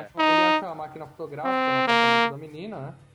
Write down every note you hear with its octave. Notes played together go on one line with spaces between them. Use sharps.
D#4
C4
A#3